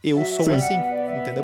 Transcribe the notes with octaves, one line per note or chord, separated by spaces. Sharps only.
F#3 E5
E5
G3 E5
F#5
B3
D5
E5